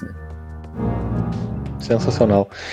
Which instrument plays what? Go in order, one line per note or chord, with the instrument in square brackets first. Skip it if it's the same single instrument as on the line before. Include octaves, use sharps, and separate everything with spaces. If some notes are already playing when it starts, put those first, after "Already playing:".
[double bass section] D#2
A#1 D#2 G#2 G#3 A#3
E2 G3 G#3
C#2
F#2 A#2 D3 D#3 F#3